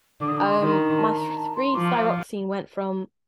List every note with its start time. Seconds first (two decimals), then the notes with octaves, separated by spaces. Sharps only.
0.21 D3 D6
0.28 D#6
0.37 D6
0.46 C6
0.59 D#3 C6
0.72 A#5
0.99 A5
1.18 A#5
1.37 A5
1.56 C6
1.75 F3 D6
1.94 F5